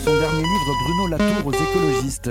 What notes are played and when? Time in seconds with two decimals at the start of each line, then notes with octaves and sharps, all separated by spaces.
0.07 A#4
0.44 B5
1.20 G#3
1.53 G4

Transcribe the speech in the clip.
son dernier livre Bruno Latour aux écologistes.